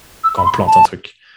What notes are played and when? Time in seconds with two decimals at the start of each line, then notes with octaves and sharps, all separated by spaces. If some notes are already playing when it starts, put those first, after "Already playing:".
0.23 E6
0.37 B5
0.45 C6
0.51 B5
0.66 A5